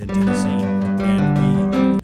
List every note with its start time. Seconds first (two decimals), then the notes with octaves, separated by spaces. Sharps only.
0.09 G3
0.27 G2 B3
0.45 G2
0.62 G2
0.81 G2
1.00 G3
1.18 D3
1.36 G3
1.54 E2
1.72 G3 C4